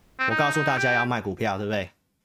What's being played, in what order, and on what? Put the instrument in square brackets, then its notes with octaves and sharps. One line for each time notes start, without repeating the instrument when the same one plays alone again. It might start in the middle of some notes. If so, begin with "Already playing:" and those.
[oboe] C4
D#4
D#4
G4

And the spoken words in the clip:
我告诉大家要卖股票，对不对？